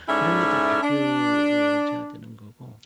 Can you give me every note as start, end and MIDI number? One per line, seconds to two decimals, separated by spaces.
0.08 0.80 44
0.08 0.80 61
0.08 0.80 64
0.08 0.80 69
0.08 0.80 74
0.08 0.80 76
0.82 2.20 62